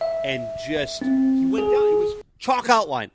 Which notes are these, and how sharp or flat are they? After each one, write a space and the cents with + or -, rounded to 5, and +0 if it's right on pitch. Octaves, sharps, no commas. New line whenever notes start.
E5 -5
C4 +20
G#4 +15